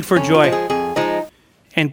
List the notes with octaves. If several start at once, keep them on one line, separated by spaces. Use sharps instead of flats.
F2 C#4
F4
F3 G#3
G#4
F2 G#4
F3 G#3 D#4